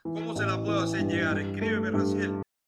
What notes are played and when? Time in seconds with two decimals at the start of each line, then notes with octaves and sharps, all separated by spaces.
0.05 E3
0.35 A1
0.68 E3
0.99 G2
1.30 G2
1.61 A3
1.94 G2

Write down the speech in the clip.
¿Cómo se la puedo hacer llegar? Escríbeme, Raciel.